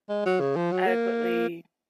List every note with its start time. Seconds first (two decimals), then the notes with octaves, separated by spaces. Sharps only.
0.09 G#3
0.25 F#3
0.40 C#3
0.56 F3
0.72 F#3
0.86 A#3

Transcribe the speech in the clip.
adequately